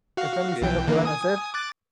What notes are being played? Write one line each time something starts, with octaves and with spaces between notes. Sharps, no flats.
F#4 F5
B1 E3 G5
D3 E3 A#3
G#5 D#6
D6 F#6 A6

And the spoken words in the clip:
están Así diciendo es. que van a hacer.